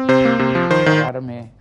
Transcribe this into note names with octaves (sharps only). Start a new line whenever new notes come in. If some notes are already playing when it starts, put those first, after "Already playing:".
Already playing: C4
C3 C5
A#3
C3
F3
D#3 C5
D#3